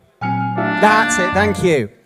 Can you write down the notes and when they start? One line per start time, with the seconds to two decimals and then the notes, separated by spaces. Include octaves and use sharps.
0.21 A#2 F#3 C4 G#5 F6 C#7
0.57 A3 D4 F4 E5
0.89 D#2 D#5 F5 G#6
1.32 F#2 D#5 C7